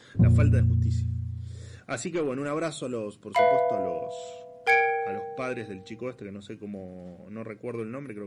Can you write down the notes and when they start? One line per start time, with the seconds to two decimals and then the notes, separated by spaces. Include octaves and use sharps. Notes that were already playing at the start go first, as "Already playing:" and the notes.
0.19 F2 A#2 F3
3.35 B4 E5 F5 B5
4.67 A#4 G5 G#6 C#7 D7